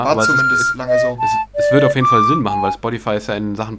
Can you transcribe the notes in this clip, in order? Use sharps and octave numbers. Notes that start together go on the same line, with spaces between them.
F6
D#5
A5
D5
D6
G#5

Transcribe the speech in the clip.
War aber es zumindest ist, lange so. es, es, es wird auf jeden Fall Sinn machen, weil Spotify ist ja in Sachen